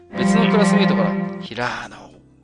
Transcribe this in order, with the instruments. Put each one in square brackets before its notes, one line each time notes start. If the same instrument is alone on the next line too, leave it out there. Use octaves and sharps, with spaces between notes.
[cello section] F3 G3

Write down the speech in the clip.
別のクラスメイトから、平野、